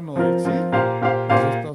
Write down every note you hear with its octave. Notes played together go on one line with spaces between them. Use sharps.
F3 C4 F4 A#4
F3 C4 F4 A#4
A#2 A#3 G4 C5 F5
A#2 A#3 G4 C5 F5
A#2 A#3 G4 C5 F5